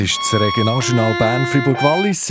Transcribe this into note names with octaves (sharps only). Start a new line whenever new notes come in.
C#6
F4
G5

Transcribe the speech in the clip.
ist das Regionaljournal Bern Fribourg-Wallis.